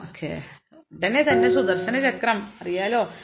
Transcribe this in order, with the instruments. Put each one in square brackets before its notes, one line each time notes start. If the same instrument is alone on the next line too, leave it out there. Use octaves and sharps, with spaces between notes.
[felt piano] F#3 [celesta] F5 F#6